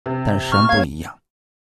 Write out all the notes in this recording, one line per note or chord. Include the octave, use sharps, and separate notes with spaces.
C3
C#6 F6
A#3 C#4 F5 G#6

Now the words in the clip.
但是神不一样，